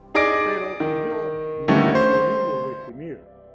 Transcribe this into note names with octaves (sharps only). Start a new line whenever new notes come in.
D#4 G#4 D5 D6 A#6 D7
D#3
D3 D#3 G3 A3 A#3 C#4
C5